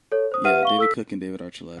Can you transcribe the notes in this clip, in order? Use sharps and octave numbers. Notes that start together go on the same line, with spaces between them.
A4 C#5
C5 D#6
G4 B4 E5 F#5 F6 D#7
F5 C#6 G7
A4 E6 B6